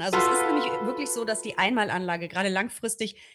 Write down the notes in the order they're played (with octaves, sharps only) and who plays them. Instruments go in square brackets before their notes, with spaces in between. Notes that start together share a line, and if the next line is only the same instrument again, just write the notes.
[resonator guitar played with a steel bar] F4 F#4 A4 B4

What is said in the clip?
Also es ist nämlich wirklich so, dass die Einmalanlage gerade langfristig